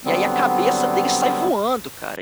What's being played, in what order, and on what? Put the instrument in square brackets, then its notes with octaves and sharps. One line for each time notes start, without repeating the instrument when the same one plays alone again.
[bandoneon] D3 F#3 G3 B3 C4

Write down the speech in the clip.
E aí a cabeça dele sai voando, cara.